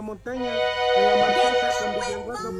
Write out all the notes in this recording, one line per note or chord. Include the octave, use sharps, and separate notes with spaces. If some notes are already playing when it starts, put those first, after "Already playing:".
B4 D#5 F#5